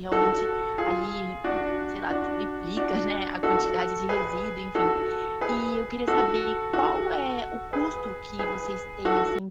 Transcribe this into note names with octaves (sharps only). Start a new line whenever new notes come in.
F#4 A4
F4 G#4
D4 F#4
D4 F#4
D4 F#4
F#4 A4
G#4 B4
F#4 A4
G#4 B4
F#4 A4
F#4 A4
G#4 B4
G#4 B4
F#4 A4